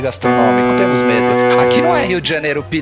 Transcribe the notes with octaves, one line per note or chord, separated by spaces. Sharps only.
B2 B3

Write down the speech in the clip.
gastronômico. Não temos medo. Aqui não é Rio de Janeiro